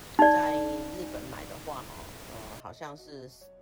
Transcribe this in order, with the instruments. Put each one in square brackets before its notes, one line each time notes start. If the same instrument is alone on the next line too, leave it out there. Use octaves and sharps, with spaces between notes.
[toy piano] D#4 D5